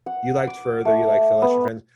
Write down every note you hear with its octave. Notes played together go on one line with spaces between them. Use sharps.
F#5
D6
A3
B3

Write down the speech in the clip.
you liked Further, you like Phil your friends.